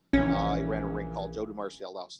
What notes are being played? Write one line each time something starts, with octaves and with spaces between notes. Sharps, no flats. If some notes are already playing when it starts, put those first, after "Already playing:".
A#1 C#3 E3 C#4